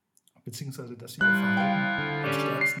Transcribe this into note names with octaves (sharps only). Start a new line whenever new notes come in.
F3 G3 E4 F4 F#6
F5 G5
D3
G3 C#4
C7